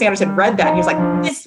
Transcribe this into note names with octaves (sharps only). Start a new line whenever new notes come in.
G3
F3 D#4
F3 D4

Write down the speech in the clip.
Anderson read that and he was like, this